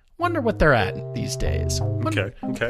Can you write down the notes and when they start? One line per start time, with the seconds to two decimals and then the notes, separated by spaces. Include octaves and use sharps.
0.21 G#2
0.80 C3 A#4
1.46 E2
1.81 G#2
2.43 G#3 C4